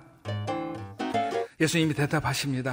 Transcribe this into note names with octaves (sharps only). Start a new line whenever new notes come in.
G#2 D5
D2 E3 D4 C5 G5
G2 A#2
B3 C4 D#4 F#4 E5
A3 B3 C#4 A4 D5 F5
F#4 G4 A#4 B4 C#5 F5